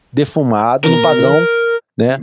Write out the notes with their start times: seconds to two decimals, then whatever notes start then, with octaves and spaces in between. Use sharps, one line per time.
0.84 A#4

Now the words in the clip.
defumado no Uhum. padrão, né?